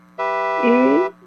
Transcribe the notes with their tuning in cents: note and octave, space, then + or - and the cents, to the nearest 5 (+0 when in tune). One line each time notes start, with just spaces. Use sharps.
G4 +0 B4 -10 E5 +0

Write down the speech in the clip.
E